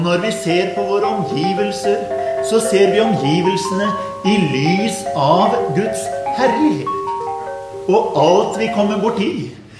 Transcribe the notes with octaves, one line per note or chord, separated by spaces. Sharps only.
G4 E5
C5 F5
C5 F5
G4 G5
G4
G5
C5
C5 F5
G4 E5
F5
E5
G4 E5
C5 E5
F5
C5
G5
G4
G#5
G4 A#5
C6
C#5
C#6
C#5
G4 G#5
G4
G5
C#5
C#5 F5
G4
G5
F5
G4
C#5 E5
F5
C#5
G#5
G4
A#5
G4
C#6
G4
A#5
A#4
G5
C#5
G4
G4
G5
A#4 F5
C#5
F5
G4